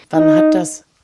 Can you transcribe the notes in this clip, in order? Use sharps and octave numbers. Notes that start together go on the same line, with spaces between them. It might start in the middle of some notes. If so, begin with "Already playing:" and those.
D#4